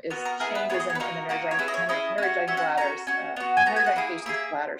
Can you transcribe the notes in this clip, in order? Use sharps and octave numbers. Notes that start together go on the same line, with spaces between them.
B3 F#4 A#4
A#4
B3 E4 G#4 A#4
B4
B3 E4 G#4 C#5
D#5
C#5
B4
A#3 D#4 F#4 A#4
A#3 D#4 F#4
C#5
C#4 E4 G#4 B4
D#5
C#5
C#4 E4 G#4 D#5
C#4 F#4
C#4 F#4 E5
F#5
C#4 F#4 A#5
C#4 F#4
B3 F#4
G#5
B3 F#4 A#5
G#5
F#5
A#3 E4 G#4
A#3 E4 G#4 E5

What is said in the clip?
is changes in, in neurogenic, neurogenic bladders, uh, neurogenic patient's bladder